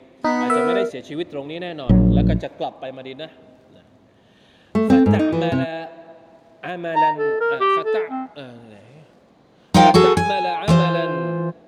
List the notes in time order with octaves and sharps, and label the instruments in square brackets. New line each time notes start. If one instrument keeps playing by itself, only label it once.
[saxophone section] B3 [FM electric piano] D#4 [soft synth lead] B6
[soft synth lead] A#4 [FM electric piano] E5
[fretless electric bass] A#1 F#3
[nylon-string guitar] A3
C4
G#2
D#4
E3
C3
[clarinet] A#5
A4
A#4
G4
A4
C4
[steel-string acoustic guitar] D#4 F4 A#4 C5 F5 G5
F#4 G#4 A4
G#5
E3 F4 C5